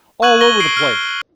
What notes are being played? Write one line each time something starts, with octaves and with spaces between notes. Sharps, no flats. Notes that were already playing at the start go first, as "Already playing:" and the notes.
C#6 E6 F#6 G#6 D#7 F#7
C#6 A#6 D#7 G7
C7 D7 F#7
F6 G7